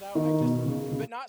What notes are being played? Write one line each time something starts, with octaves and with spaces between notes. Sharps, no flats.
D#3
B2
C#3
C#3